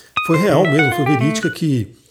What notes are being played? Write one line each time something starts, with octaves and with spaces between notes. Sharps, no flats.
D#6
C5
D#3
E5
F#5
F4
G4
A3
F#6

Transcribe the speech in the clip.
foi real mesmo, foi verídica que